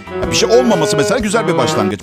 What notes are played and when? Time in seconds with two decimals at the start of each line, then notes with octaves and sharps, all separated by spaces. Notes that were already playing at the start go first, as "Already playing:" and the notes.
0.11 F#3
0.25 E3
0.38 F#3
0.51 F#3
0.64 G#3
1.32 D#3
1.45 E3
1.59 D#3
1.72 F#3